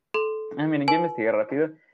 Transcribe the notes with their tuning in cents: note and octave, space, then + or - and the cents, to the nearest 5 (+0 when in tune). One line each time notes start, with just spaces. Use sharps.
A4 -20 C6 -10
B4 -30 G#5 +40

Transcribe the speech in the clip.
Ah, miren, ya investigué rápido